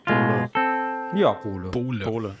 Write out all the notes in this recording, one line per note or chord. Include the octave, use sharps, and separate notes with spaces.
B2 G#3 F4
C4 A4